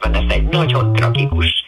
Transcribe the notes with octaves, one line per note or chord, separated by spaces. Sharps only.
A1
A#1
G#1
D#3
B2
A2
A#2
C#3
E2